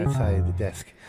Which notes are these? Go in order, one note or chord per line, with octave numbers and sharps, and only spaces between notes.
C#3
C3
F2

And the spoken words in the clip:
that side of the desk.